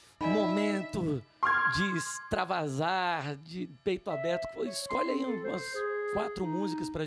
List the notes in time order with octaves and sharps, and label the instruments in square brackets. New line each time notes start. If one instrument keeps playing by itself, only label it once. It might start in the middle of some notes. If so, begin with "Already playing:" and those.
[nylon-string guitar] D#4 [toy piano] D5 G#5 B5 [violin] E5
[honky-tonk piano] C6 D6 F6 G#6
[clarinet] E5
C#5
C6
C4
A4
C5
G#4
D#4